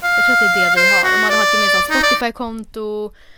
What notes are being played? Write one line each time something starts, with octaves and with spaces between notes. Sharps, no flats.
F5
C5
F#4
D5
D#4
D5